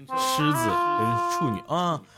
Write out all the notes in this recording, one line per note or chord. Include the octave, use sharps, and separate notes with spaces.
C4
D4
E4
F4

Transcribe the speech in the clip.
狮子跟处女啊，